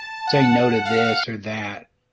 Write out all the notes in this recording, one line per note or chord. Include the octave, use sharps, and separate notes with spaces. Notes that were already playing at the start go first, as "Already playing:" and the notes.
Already playing: A5
F#5
F5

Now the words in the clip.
saying no to this or that,